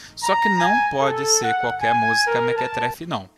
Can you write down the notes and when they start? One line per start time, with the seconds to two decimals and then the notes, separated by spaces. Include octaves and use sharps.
0.23 A#5
0.59 G#5
1.00 A4
1.43 F#5
1.81 G#5
2.26 A#4
2.56 A5